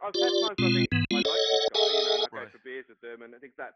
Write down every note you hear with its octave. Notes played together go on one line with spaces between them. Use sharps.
F4 G4 D5
B2 G#3 C4 F4
G#2 E3 B3
G#3 B3 F4
A4 C#5 D#5 F#5
G#4 A4 D#5 E5 F#5 G#5